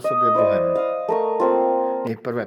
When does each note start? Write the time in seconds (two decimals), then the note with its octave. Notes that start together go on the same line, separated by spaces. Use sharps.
0.04 D#5
0.35 E4 C5 D5 D#5
0.76 F5 D#6
1.08 A3 A#4 C#6
1.40 A#3 C4 F4